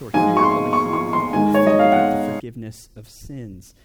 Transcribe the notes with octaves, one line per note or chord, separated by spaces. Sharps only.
G#2 F3 G#3 G#5
C#6
C6
C#6
C#6
C6
G#2 D#3 G#3 G#5
C#5
D#5
F5
F#5